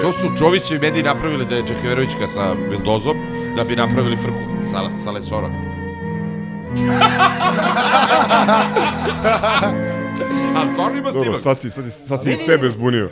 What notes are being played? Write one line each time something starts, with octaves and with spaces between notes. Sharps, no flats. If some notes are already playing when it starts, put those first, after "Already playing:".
Already playing: C#5
B2 F#3 B3
A#2 G3 A#3 C5
E2 C#3 E3 A3 B4
A#2 F3 G#3 C#4
E2 B2 F#3 B3 A#4
A#2 G3 B3
C3 F3 G#3
F2 D3 G3 A#4
G#2 E3 G3
E2 B2 G3 B3 B4
G#2 F3 A#3
G#2 D#3 G#3 C4
E2 B2 G#3
A2 F3 A3 C#4 C5
C3 F3 A#3 C#4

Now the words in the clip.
To su Čovićevi mediji napravili da je Džeheverovićka sa Vildozom, da bi napravili frku sa, sa Lesorom. Ali stvarno ima Dobro, snimak. sad si, sad, si- sad si Ne, i ne, sebe ne. zbunio.